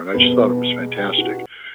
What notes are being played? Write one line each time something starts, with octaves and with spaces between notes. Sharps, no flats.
E2 B2 G3 B3 B4
G4
F#4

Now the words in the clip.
and I just thought it was fantastic.